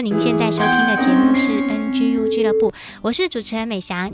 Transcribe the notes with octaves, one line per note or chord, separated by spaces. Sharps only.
E3 G#4
B3 F#5 G5 C6 G#6
C4 C#4 D#4
C7
C4
A4